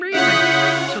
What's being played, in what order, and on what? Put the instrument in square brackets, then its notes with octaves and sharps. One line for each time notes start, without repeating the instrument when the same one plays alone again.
[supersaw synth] C#3 F4 C#5 [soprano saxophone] E4 [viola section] F#5 [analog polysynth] D#6 G6 B6